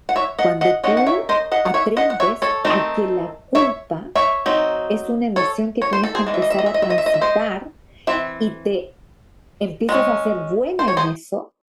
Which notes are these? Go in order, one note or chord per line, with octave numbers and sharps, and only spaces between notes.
F#5
C#5 E5
D#5 F#5
D#5 F#5
D#3 F#3 C#4 D#5 F#5
F#5
C#5 E5
C5 D#5
D#5 F#5
F#5
C#5 E5
D#5 F#5
F#5
C#5 E5
A4 C#5
D#3 A3 C4 D#4
C#5 E5
C#5 E5
F#3 C4 D#4
A4 C#5
C#5
C5
A4
G#4 C5
E3 G#3
E5
D#5
E5
D#5
E5
D#5
E5
D#5
E5
D#5
E5
C5 D#5
E3 C4 E5
G#3 C#4
C5
C#5
G#4 C5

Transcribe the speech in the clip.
cuando tú aprendes a que la culpa es una emoción que tienes que empezar a transitar y te empiezas a ser buena en eso,